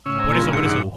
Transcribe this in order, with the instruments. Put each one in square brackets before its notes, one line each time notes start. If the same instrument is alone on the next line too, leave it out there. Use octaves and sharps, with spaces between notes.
[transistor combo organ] C#3 C#4 [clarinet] E6
[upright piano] C5 [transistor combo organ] G#5 A#5
[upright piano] G2 C#3 [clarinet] F4
[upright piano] G#2 [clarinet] G#4 [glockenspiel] E6 C#7
[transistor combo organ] D#3 D5 F#5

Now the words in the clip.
Por eso, más por eso. aguja.